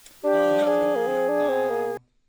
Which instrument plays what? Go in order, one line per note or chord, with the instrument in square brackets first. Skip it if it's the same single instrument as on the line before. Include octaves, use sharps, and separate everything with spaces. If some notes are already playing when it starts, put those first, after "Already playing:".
[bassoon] D4 [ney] G4
[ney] G#4
[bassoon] A#3
C4
D4
C4
A#3